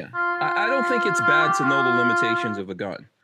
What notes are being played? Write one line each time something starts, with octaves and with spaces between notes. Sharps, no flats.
F4
F4
F4
G4
F4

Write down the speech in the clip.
Yeah. I, I don't think it's bad to know the limitations of a gun.